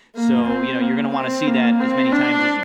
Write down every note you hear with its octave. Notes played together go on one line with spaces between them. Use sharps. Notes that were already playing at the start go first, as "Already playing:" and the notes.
A#3
C4
A#3
C4
A#3
C4
D4